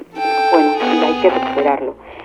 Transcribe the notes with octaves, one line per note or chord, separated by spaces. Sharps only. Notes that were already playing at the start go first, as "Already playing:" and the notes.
A4 G5
B3 G#4
C4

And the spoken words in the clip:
y bueno, y hay que recuperarlo.